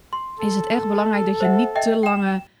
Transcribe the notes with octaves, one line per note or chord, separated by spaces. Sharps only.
C6
A4
C5 E5 F#5
D#5 E5 G5
G5 E7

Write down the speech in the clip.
is het echt belangrijk dat je niet te lange